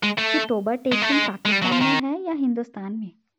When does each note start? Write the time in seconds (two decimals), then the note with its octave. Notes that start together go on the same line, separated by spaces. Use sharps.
0.03 G#3
0.18 A3
0.92 G#3
1.02 A3
1.12 G#3
1.46 G#3
1.52 G3
1.63 F#3
1.72 F3
1.81 D#3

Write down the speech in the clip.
कि टोबा टेक सिंह पाकिस्तान में है या हिंदुस्तान में?